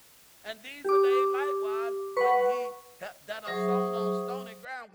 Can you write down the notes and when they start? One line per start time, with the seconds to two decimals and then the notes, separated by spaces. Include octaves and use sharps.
0.84 G4 D6
2.17 B4 F#5 C#6
3.44 F#3 G#4 C5 E5 C#6 D#6